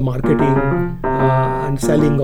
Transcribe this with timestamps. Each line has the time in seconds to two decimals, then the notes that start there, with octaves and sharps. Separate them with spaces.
0.24 A#2
0.39 C3
0.56 C#3
0.71 F3
1.04 C3
1.19 C3
1.82 A#2
1.99 A#2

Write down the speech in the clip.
marketing Mhm. uh, and selling